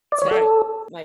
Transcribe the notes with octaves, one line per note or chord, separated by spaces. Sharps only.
D5
C#5
A4